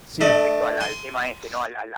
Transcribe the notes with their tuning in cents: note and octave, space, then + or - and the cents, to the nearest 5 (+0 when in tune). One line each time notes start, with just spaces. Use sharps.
A3 +0 D4 +20 D#5 +45
G#5 +20 C6 -10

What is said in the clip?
respecto al, tema ese, ¿no? Al,